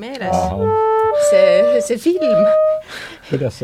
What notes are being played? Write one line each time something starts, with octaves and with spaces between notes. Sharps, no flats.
F#3
A4
D5
D#5